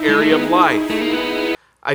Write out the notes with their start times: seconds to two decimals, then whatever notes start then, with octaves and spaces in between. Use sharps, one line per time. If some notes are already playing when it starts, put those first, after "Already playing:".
Already playing: D#4 E4
0.09 G#3 G#4
0.21 A3
0.32 B3
0.90 A3
1.00 A#3
1.12 B3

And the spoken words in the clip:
area of life. I